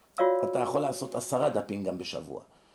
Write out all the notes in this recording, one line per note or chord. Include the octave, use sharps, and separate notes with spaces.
F4 F#4 C#5 D5 F5 E6